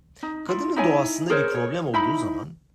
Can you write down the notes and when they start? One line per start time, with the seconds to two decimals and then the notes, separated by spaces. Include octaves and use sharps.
0.23 D#4
0.49 E4 F4
0.76 D#4 E4 C#5 G#5
1.30 G#4 A#4 C5 C#5
1.55 C#5
1.94 D#4 E4 B5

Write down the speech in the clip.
Kadının doğasında bir problem olduğu zaman